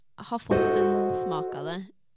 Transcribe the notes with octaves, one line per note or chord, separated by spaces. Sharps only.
F#4 A4 C5 D#5